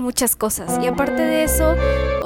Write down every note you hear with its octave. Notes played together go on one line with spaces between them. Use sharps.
F3 B3
B3 C5
C2
A4 C#5 D5